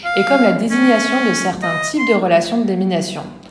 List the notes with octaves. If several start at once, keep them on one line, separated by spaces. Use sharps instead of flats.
F5
C#4
D#5
C6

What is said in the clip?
et comme la désignation de certains types de relations de domination.